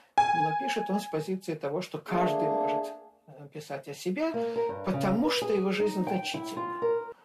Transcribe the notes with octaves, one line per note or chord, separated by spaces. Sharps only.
G#5
A3 A#3 D4 G#4
A#3
A#4
G2
C#3
B4
G#4
D#4
G5
E4
F4
A#4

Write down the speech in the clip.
но пишет он с позиции того, что каждый может э, писать о себе, потому что его жизнь значительна.